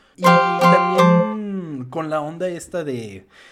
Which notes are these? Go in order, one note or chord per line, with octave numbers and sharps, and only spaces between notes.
F3 G4 F5 C6
F3 G4 F5 C6
F3 C5 A5 D6